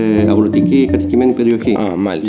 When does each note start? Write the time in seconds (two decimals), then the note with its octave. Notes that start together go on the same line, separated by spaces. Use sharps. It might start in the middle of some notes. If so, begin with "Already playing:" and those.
Already playing: F3
0.18 G2 E4
0.53 F3 D4
0.88 F2 D4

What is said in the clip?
αγροτική κατοικημένη περιοχή. Α, μάλιστα.